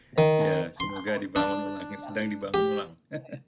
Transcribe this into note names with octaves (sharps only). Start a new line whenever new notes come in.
D#3
C6
D4
G4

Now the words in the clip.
ya semoga dibangun ulang sedang dibangun ulang